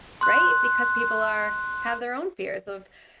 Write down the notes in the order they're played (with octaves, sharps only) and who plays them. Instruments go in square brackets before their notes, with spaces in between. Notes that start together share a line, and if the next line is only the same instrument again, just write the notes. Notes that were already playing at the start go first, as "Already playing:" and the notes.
[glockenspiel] C6 F#6